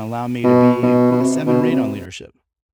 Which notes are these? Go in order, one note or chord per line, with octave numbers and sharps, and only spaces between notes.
B2
B2
B2
C3
B2
B2
C3